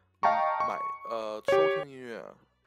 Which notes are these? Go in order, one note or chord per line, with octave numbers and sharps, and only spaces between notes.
D#5 F5 G5 A5 A#5 C#6
C#6
G4 C#5